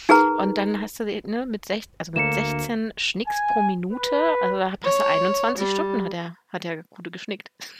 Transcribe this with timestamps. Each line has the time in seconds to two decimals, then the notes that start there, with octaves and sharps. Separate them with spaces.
0.09 D#4 G#4 A#4 B4 A#5
2.16 D2 A#3 C#7 E7
3.27 G#5
3.93 B4
4.84 C#5
5.58 G3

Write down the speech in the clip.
Und dann hast du ne, mit, sech, also mit 16 Schnicks pro Minute, also da passt er 21 Stunden, hat er, hat er gute geschnickt.